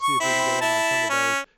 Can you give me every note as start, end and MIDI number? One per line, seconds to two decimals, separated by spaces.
0.02 0.19 85
0.20 0.60 60
0.20 0.60 64
0.61 1.07 64
0.61 1.07 81
1.10 1.39 61